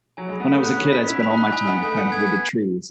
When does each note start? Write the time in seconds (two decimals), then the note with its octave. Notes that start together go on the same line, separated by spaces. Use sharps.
0.17 F#3 G#5
0.29 G#3 B5
0.40 B3
0.48 A3 B6
0.63 B3 F#6
0.77 C#4 B5
0.92 D#4 B6
1.07 E4 B6
1.23 B5
1.30 D#4
1.38 F#6
1.52 D#4 G#5
1.66 B3 B6
1.82 A3 G#5
1.97 B3 C#7
2.12 G#6
2.27 G#6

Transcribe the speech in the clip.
When I was a kid, I spent all my time kind of with the trees